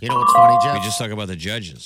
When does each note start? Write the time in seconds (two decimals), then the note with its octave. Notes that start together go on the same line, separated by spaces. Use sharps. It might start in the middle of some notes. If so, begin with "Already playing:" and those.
0.09 B5
0.16 C#6
0.22 D6
0.29 C6
0.35 F5